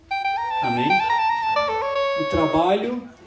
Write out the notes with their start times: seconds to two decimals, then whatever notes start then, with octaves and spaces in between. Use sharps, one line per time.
0.11 G5
0.24 G5
0.37 A#5
0.51 A5
0.64 G5
0.77 A5
0.90 G5
1.00 A5
1.10 A#5
1.19 A5
1.30 A#5
1.43 A5
1.56 D5
1.69 A4
1.82 C#5
1.95 C#5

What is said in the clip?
Amém? O trabalho